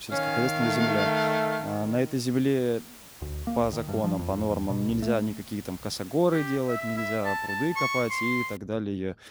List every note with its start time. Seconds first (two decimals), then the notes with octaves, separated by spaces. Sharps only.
0.12 D#3 C#4 F5
0.61 A3
3.22 D2
3.47 A#3
3.61 C#2
3.73 D#3
3.89 G2
4.04 F3
4.19 F2
4.34 F2
4.49 E2
4.69 B2
4.89 B1
5.02 A3
6.32 G4
6.68 E5
6.97 E5
7.25 A5
7.48 A5
7.76 C#6
8.10 C6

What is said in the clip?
сельскохозяйственная земля. А на этой земле по законам, по нормам нельзя никакие там косогоры делать, нельзя пруды копать и так далее.